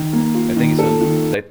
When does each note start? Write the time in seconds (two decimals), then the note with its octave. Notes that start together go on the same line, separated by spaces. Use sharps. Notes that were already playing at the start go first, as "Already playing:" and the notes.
Already playing: D#3
0.13 A#3
0.34 F4
0.57 D#3
0.79 A4
1.01 D#3